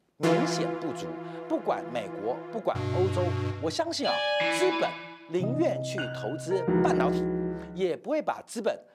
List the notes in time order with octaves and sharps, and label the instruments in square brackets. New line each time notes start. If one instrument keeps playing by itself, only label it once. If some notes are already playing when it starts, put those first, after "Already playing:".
[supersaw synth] E3 F4
[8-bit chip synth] G2 B2
[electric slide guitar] D5 [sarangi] G#5
[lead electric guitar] E3
[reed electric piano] C3 E3 D#5
[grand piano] F#6 F7
A#4
[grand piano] C#2 E3 [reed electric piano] F3 D#4 F#4